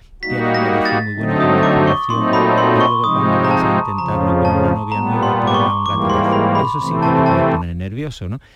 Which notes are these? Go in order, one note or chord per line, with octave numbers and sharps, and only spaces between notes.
G3 A#3 D#4 F#4 B6
A#6
A6
D3 F#3 A3 C4 D#4
D#6
D6
C#6
A#2 F#3 A3 C4 D#4 C6
B5
C6
C#6
C3 F3 G#3 C4 D#4 D#6
A#5
A5
F2 C#3 F3 A#5
A5
A#2 G3 B3 A#5
C6
D6
C#6
G#2 E3 G3 A#3 D6
C6
B5
B5
C3 E3 A3 C4
A5
A5